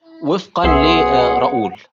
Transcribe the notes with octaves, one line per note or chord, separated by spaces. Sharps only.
C2 F#2 B3 G#4 B4 E5 F#5 C6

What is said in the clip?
وفقا لراؤول